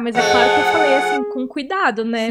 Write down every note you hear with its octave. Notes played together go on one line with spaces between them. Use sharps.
F2 A3 G#4 F#5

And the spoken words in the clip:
Mas é claro que eu falei assim, com cuidado, né?